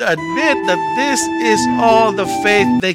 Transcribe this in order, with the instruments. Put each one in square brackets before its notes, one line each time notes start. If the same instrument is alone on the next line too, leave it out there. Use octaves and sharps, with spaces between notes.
[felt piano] E4 [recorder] B5
[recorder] A5
[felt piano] G4
[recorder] A5
[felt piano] E4
E4
B2
G4
[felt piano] D4 [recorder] G5
[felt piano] B2 [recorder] A5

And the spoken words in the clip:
admit that this is all the faith they